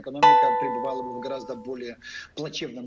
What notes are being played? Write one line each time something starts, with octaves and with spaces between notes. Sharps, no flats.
B4 A5 B5